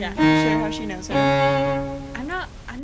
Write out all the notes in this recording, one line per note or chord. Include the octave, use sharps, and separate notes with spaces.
D#3 D#4
C#3 C#4